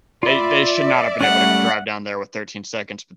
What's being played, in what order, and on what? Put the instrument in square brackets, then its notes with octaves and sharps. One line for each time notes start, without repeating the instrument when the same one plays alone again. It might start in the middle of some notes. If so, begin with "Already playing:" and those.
[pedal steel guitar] F4 B5 [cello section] D5 E5
[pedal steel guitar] G3 A3 C#4 [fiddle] F#5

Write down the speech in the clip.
they, they should not have been able to drive down there with 13 seconds, but